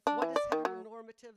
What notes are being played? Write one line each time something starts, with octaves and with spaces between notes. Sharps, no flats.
D4
E3
D5
D#3
F#3